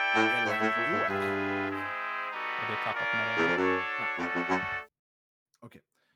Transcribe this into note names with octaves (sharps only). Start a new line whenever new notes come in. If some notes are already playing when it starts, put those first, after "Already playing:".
Already playing: E4 A4 D5 G5
A2
G#2 E4 A4 C#5 E5 G5
A2
A#2
G#2
G2 F4 G#4 B4 E5
G#3 C4 E4 G#4 C5
G3 B3 D#4 F#4 A4
C#4 F4 A#4 D5
E2
F2
F#2 D4 F#4 A4 C#5
F2 A3 C#4 F#4 A4 D5
F2
F#2